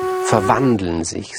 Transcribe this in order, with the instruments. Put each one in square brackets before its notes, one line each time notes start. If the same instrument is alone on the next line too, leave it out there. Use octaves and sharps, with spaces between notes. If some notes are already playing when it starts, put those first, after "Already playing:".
Already playing: [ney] F#4